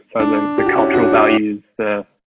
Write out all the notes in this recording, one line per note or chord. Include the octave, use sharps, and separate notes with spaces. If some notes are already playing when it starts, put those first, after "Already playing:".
D4
G4
F#4
C#4 E4
D4 F#4
E4 G4